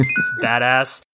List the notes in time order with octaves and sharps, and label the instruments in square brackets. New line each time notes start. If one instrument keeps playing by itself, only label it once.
[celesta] C7
D#7
F#6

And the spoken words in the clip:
badass.